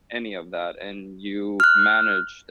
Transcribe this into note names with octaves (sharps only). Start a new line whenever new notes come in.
F6 F#6